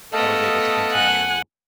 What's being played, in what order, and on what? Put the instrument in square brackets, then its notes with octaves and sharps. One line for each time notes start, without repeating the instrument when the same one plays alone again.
[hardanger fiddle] A3 B3 [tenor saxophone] A4 [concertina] D#5 F5 A5
[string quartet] F#5 G#5 F#6